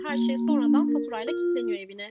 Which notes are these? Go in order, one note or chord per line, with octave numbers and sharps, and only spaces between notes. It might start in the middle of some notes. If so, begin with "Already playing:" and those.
Already playing: F#4
A#3
D4
A#4
F4